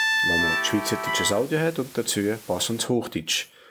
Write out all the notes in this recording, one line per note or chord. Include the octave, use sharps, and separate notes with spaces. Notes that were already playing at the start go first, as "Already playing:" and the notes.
Already playing: A5
A3 E4 G4
B5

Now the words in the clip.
wenn man schweizerdeutsches Audio hat und dazu passendes Hochdeutsch.